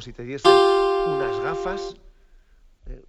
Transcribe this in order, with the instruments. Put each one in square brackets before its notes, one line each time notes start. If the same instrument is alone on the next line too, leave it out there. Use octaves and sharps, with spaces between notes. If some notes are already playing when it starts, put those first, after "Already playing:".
[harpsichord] F4 G4